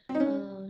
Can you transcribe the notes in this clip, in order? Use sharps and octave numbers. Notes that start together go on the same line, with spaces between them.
C4
D#4
C#4